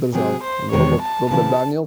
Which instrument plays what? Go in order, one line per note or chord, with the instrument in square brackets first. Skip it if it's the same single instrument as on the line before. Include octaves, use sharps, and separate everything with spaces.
[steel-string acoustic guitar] C3 F#3 C4 [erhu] G#4
[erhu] C5
[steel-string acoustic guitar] E2 C3 D#3 G#3 C4 [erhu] C#5
[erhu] A5
[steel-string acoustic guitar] C#3 E3 C4 [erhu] A5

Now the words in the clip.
držal. Lebo Robot dobre bránil